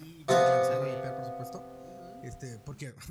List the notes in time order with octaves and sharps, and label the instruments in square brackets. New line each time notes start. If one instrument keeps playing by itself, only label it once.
[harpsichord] C3 F3 B3